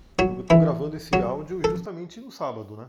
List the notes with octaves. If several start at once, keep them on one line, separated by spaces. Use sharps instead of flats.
F#3 F#4
E3 E4
F#3 F#4
A4